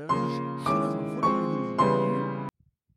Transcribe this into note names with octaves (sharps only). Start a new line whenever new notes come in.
C#3 F3 A#3 C6
D#3 G#3 C#4 E4 D6
F3 G#3 C4 C#6
C#3 E3 G3 B3 C6